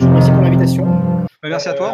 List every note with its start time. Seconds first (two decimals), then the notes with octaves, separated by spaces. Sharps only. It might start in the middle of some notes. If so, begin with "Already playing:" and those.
Already playing: F2 C3
0.11 D#3
0.83 G2 F3